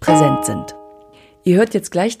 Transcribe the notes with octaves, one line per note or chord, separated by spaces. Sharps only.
D#4 G#4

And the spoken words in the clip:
präsent sind. Ihr hört jetzt gleich